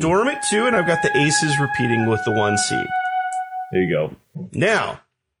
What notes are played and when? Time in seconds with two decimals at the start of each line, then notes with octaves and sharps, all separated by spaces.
0.22 G#5
2.00 F#5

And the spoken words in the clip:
Storm at 2. And I've got the Aces repeating with the 1 seed. There you go. Now,